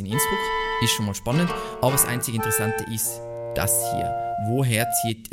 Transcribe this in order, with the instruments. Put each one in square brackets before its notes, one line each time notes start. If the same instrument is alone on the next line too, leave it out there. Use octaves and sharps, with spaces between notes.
[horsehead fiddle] A4 B5
[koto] G3 A#3 G4 E5
F#3 A3 A#3
A2 E3 G3 B3 F#4 G4
[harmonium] A4 G5 A5
A#2
[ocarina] F5
F5